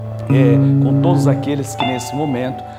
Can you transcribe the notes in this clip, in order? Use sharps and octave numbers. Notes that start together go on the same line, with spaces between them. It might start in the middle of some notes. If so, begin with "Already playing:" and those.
C#3
F5 A5